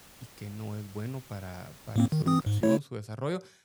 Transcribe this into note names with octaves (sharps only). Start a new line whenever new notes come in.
A2 A#3 C4
D#3
E3 C4 D#6
G#2
A3 E4 C#5